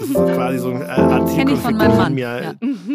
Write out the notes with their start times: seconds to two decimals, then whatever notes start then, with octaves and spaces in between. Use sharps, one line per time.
0.15 F3 C4 G4 D5
0.97 F2 E3 A3 C4 G4
1.80 A#2 A3 E4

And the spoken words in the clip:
Das ist quasi so ein äh, Art Zielkonflikt, den ich in mir, ja.